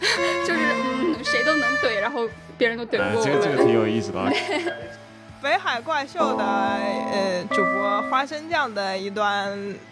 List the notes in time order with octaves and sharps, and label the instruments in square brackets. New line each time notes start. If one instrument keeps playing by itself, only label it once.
[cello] F4 C#5
A#3 C5
D5
[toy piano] D4 C5
F#4 G#4 A#4 C#5 D5 F5
F4 G4 G#4 D#5 F5 G5
D#5 F5 F#5 B5
D5
[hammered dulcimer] A3 C4 E4 C#5
[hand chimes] C4 C#5 D#5 D6 B6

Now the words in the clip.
就是嗯谁都能怼，然后别人都怼不过我们。这个这个挺有意思的。北海怪兽的呃主播花生酱的一段